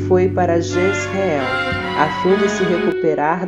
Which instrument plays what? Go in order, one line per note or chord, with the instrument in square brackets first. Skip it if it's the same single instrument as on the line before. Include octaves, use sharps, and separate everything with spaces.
[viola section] D4 F4 F5
C#5
C4 F5
F#3 B5
G#3 A3 F#5 G#5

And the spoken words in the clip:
foi para Jezreel a fim de se recuperar